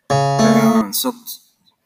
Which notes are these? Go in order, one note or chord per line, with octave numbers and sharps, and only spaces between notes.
C#3
A3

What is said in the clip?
Eh, så att